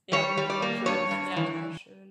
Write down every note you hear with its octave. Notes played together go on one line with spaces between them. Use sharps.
G3 C#5
G3
D5
A#3
G2 C#5
G2
E3